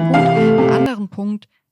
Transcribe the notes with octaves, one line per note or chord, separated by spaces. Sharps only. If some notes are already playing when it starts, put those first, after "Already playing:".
Already playing: E3
C3 F5
A3
C3